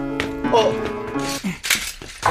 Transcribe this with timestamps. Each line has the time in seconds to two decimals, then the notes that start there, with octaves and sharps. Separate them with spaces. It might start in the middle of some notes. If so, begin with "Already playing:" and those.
Already playing: C#3 C#4 E4
0.09 A4
0.27 E5
0.44 B2 C#4
0.56 A2
0.62 A3
0.79 G#4
0.96 A3
1.14 C#3 C#4